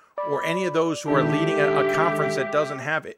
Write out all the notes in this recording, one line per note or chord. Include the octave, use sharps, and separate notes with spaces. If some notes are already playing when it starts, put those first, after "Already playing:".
D5 B5
D#3 G#3 D4 G4 A4 E5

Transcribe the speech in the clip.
or any of those who are leading a, a conference that doesn't have